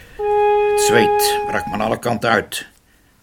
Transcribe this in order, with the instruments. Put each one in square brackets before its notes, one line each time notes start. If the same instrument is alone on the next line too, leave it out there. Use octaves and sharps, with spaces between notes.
[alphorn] G#4 [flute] G#5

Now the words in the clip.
Het zweet brak me aan alle kanten uit.